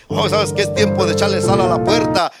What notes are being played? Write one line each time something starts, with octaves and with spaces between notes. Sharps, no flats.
A1 G2 D3 A4
A#4
D5
A1 G2 D3 C5
A4
A4
C2 A#2 F3 A4
F4
D#4